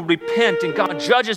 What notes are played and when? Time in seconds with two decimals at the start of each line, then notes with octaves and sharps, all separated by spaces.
0.23 A#4
0.73 D4